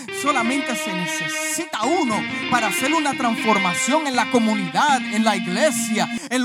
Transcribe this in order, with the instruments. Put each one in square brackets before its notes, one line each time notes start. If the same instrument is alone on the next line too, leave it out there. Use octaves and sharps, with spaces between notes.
[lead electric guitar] G4
F4
F4
D#4
F4
D#4
A#3
C4
F4
D#4
G4
F4
C4
D#4
D#4
C4
D#4
C4
C4
A#3